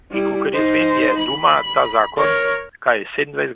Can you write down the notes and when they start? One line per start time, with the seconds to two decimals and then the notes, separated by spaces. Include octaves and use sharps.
0.11 G3 E4
0.53 D#4 C5
1.18 B5
2.17 A#4 C#5